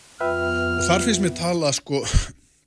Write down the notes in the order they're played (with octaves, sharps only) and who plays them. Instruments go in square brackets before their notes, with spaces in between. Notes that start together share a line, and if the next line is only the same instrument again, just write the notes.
[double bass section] F2 F3 B3 [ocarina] F4 [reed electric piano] B4 E5 G5 [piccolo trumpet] F6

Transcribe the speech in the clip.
Og þar finnst mér tala sko